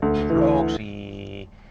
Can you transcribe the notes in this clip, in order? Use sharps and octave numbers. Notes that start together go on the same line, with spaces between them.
D2
E3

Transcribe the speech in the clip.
los blogs y